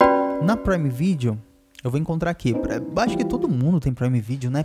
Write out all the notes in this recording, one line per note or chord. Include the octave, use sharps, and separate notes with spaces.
C#4 F#4 B4 D5 G5 B5
B3 C#4 D#4 E4 C5
E3 F3 G3